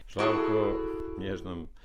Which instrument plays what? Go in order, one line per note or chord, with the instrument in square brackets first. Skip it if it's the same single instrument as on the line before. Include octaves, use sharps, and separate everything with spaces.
[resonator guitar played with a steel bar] E4 F#4 G#4 A4